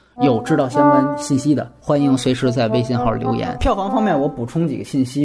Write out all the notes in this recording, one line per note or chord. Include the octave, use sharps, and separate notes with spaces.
B3
C4
D4
B3
A3
A3
B3
C4
B3
C4
C4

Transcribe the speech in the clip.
有知道相关信息的，欢迎随时在微信号留言。票房方面，我补充几个信息。